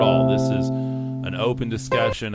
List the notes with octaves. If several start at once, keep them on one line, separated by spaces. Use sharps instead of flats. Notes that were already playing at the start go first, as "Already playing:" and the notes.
Already playing: C3 A3 E4
C5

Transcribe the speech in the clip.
all. This is an open discussion